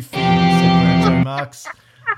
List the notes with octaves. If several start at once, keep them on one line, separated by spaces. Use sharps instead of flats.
E2 C3 F3 G4